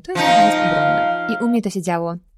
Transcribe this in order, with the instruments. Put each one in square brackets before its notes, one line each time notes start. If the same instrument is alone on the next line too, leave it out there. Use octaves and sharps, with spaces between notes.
[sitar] F3 D#4 [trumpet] F5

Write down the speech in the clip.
To jest mechanizm obronny. I u mnie to się działo